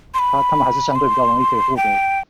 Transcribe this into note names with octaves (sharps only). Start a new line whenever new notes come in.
C6
B5
C6
G5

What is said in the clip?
他他们还是相对比较容易可以获得